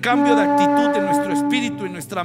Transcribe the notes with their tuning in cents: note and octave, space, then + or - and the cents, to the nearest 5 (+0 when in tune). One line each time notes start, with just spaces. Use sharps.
D4 -35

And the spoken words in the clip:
cambio de actitud en nuestro espíritu, en nuestra